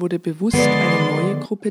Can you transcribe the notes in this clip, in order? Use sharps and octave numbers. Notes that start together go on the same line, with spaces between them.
D3 D#3 F3 G#3 B3 D5 C6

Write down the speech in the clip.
wurde bewusst eine neue Gruppe